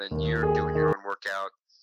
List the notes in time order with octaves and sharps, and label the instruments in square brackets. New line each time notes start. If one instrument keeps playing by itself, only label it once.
[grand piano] D#2 D#3
G#4
D#3